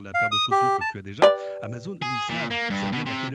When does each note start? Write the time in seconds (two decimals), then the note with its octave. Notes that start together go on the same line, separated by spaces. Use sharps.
0.14 F5
0.31 D#6
0.51 G4
0.81 A5
1.22 G4 B4 D5
2.03 G#4
2.30 A#2
2.51 A#3
2.70 G2
2.92 B2
3.06 C3